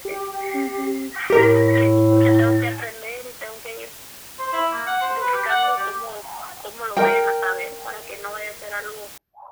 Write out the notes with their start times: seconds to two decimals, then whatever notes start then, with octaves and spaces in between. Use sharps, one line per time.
0.05 G4
1.30 A2 G4 A#4
4.39 C5
4.53 E4
4.72 A#3
4.86 F#5
5.01 C5
5.20 B4
5.34 G4
5.50 F#5
5.63 D5
5.78 G4
6.97 A#4 G5